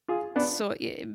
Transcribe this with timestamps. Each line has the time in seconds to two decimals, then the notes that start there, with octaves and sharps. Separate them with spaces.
0.08 F4 G#4
0.36 B3 D4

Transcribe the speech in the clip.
så